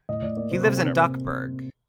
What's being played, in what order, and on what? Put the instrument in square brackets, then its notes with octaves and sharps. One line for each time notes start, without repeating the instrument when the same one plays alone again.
[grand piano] A2 D#5
A2 D5
A#3 D5
C3 C5
C3 C5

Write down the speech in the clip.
He or lives in. Duckburg,